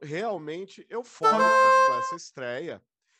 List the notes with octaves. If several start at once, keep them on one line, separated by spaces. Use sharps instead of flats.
A4
A3
C5